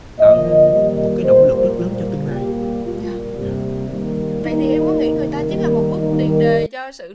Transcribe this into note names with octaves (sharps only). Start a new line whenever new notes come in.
A#2 F3 A#3 D#5
D#3 G3 A#3
A#2 G3 A#3 C5
A#2 G3 A#3
A#2 G3 A#3 G4
A#2 G3 A#3 F4
C3 G3 A#3
D#3 G3 A#3
D#3 G3 A#3 D#4
C3 D#3 A#3
D#3 G3 A#3
D#3 G3 A#3